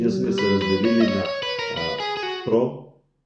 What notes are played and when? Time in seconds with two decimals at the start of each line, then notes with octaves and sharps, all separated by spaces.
0.39 B4
0.62 B4
0.85 C#5
1.00 D#5
1.08 C#5
1.26 C#5
1.43 B4
1.59 A#4
1.77 B4
2.00 G#4
2.17 G#4
2.23 F#4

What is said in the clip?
Ние сме се разделили на а, про